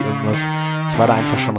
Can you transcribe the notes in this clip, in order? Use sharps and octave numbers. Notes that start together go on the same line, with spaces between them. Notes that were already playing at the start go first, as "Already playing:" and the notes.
Already playing: C#3
D#3
B2
C3
D3
C3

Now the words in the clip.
irgendwas, ich war da einfach schon